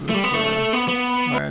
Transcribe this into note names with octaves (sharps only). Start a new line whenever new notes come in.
A3
G3
B3
A3
B3
B3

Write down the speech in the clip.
ist, äh, war ja